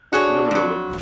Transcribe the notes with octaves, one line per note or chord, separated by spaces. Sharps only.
D4 F#4 G#4 C#5
F2 F#3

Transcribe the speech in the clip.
y no lo logró.